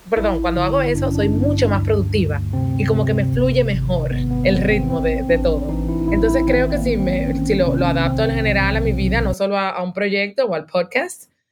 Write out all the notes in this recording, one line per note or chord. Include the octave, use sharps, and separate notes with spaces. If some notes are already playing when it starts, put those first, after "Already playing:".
A1 E4
D3
G2 D4
C#4
D4
G2
D2
D2
C3 C4
C3
G#1
G#1
G#1 B3
B3
G#1 C4
C4
A1 C4
A1 D4
E3 D#4
E4
A1 E4
E4
D#3 C4
A#3
D#3
C4
D#3 C#4
C3 C#4
B1 C4
B1
B1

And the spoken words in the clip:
Perdón, cuando hago eso soy mucho más productiva y como que me fluye mejor el ritmo de, de todo. Entonces creo que si, me, si lo, lo, adapto en general a mi vida, no solo a, un proyecto o al podcast,